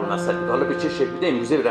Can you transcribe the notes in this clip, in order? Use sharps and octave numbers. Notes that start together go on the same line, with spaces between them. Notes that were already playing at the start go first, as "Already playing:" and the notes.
Already playing: F3